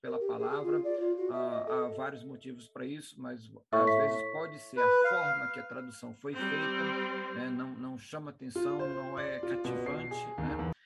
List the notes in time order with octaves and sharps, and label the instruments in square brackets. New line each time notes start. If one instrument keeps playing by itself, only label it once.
[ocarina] A#4
G4
G#4
G#4
F4
D5
F4
F#4
E5
D#5
A4
[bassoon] A2 [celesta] E5 C#6
[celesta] B6
[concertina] B4
F5
[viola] G3 C4
[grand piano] F4
C5
D5
F4
B2
C7
G#4
D#2
E2